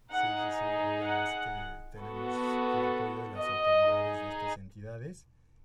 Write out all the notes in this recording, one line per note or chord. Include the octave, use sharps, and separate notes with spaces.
D#4 G#4 F#5
F#5
B3 F#4 A4
D#5
D#4 G#4